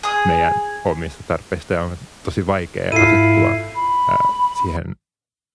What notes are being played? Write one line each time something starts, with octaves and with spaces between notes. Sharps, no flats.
G#4 D#6
G#2 E4 F4 A4 C7 D#7
B5